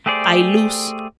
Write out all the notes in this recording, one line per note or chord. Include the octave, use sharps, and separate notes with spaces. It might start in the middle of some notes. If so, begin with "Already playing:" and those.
A3 G4 G#4 C5 D5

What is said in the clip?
hay luz